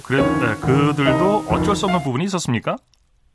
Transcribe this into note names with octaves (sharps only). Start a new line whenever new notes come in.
G1 F2 D#3 C#4 C#5
G#1 G#2 D#3
C2 C3 D#3 D#4 D#5
F1 F2 D#3
F5